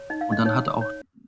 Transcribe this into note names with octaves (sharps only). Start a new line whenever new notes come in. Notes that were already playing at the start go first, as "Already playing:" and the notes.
Already playing: C#5
D#4 D#5
F5
D#5
D#4 C#5
C#5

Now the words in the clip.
Und dann hat auch